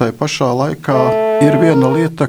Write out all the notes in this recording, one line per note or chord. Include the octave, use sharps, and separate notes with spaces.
A3
A#4